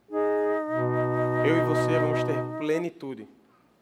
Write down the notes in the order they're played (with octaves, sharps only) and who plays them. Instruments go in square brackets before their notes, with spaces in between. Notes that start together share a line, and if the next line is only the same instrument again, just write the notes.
[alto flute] D#4 [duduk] G#4
[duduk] B2